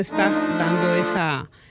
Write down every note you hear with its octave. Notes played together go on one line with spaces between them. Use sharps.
F3 A3 D4 D#4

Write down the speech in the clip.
estás dando esa,